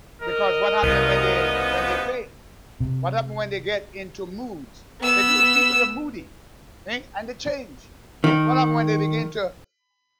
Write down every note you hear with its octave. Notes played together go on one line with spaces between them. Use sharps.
A#4 D#5
C2 C#3 F3 B3
C3
B3 E6
D#3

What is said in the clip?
Because what happened when they when they fail? What happened when they get into moods? They do. People get moody. Eh? And they change. What happened when they begin to